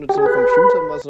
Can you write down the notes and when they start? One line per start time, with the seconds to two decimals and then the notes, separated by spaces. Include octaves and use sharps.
0.09 G4
0.18 G#4
0.26 B4